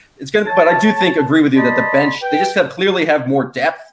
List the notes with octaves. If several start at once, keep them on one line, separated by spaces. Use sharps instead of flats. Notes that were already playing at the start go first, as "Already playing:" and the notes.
C#5 A5
D5 D#5 A5 B5 C6
B4 G5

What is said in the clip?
It's gonna, but I do think agree with you that the bench they just have clearly have more depth.